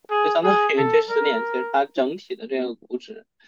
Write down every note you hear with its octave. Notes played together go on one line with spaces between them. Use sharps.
G#4
G#4
A4
A#4